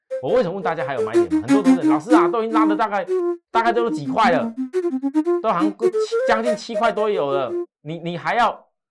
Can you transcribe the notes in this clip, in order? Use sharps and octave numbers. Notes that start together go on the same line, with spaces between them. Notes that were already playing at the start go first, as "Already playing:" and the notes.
C5
C5
A#4
C5
A4
F4
D#4
C#4
C4
D#4
D#4
F4
D#4
F#4
F4
F#4
F4
F4
D#4
C4
A#3
C4
A#3
C4
F#4
F4
C4
C#4
D#4
F4
D#4
F#4
A4
A#4
C5
C#5
D#5
D#5
D#5
D#5
A4
F#4
F4